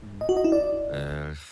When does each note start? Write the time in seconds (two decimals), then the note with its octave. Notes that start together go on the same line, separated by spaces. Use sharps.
0.21 D#5
0.29 F#4
0.37 D#5
0.44 E4
0.52 D5